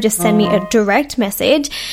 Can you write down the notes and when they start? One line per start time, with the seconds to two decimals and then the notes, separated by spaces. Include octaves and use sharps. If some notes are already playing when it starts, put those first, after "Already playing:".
0.19 F3
0.42 D#5 C6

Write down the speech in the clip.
Just send me a direct message.